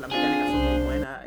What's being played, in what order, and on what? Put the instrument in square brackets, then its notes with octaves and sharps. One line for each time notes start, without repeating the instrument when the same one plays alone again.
[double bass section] C4 [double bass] D4 [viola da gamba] F4 [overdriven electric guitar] G#4
[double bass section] C2 [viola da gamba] C5